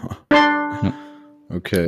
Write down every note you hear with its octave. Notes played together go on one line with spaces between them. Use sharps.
D4 D5 C6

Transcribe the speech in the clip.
ja. Okay.